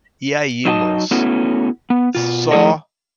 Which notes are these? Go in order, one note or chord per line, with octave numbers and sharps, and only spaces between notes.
F#3 D#4 D#5 G5 A5
A3 B3 C#4 E4 F#4
B3
B2 F4
F3 A3 E4 G#4 C#5 D#5